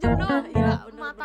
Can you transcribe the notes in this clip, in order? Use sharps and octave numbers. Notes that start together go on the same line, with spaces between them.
G1 F2 E3 A#3
C#4
F2 C#3 F3 A3 A#3